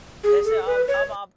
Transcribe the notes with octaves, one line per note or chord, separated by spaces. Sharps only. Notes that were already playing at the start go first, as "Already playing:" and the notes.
G#4
A4
B4
C#5